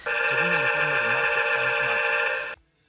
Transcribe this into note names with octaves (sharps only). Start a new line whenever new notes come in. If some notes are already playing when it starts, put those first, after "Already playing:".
A#4 C5 D5 G#5 A5